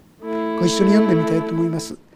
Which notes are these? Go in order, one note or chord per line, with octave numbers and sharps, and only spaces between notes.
A3 E4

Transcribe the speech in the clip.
ご一緒に読んでみたいと思います。